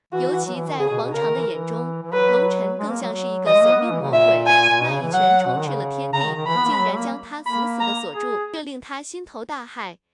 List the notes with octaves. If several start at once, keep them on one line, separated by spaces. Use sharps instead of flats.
E3 F#4
E3
F#3
E3
D#3
C#3 G#4
B2
B2
C#3 A#4
D#3
E3
E3
E3
F#3 B4
G#3
A#3
F#3
F#3
E3 D#5
G#3
A#3
B3
A#3
E3
C#3
A#2 E5
G#5
A#2
B2
C#3
E3
F#3 F#5
B2
D#3
C#3
C#3 A#5
D#3
D#3
E3 B5
B3
A#3
G#3
F#3
A#3
A#3 B5
A#5
G#4